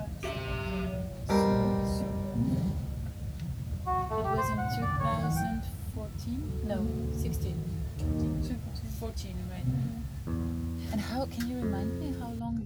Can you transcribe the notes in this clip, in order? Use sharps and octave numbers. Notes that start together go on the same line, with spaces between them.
G4 E5
B2 G3 C4 G4 A#4
F#4
A3
G4
C5
F#5
D5
C#5
F#5
G5
D2
D#2
E2
F2